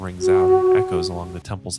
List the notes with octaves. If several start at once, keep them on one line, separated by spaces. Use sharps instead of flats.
F#4